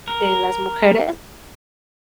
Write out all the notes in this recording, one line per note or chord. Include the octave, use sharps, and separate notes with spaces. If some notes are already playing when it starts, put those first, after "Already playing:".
A#4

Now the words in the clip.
de las mujeres